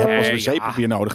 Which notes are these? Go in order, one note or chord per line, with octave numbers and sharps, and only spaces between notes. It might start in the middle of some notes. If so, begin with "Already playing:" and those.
Already playing: A3